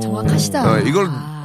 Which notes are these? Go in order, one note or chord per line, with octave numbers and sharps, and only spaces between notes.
G2 D#3 G3
C#3 F3 G#3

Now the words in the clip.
정확하시다. 어, 이걸 아.